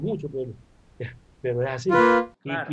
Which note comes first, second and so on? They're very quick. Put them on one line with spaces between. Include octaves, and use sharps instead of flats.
F4 B4 A#3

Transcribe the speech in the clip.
mucho, pero, pero es así. Claro.